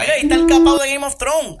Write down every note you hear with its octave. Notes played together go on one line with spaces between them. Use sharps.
D4
E4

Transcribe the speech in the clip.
Mira, ahí está el capao de Game of Thrones.